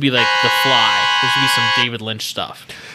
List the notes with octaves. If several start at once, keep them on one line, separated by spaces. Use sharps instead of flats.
C5 G#5 A#5 B5 C#6 F#6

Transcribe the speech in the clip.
be like the fly this would be some david lynch stuff